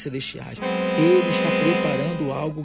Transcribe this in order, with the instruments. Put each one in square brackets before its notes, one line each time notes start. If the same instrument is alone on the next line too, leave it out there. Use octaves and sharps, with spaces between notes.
[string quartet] F#3 G#3 B3 C4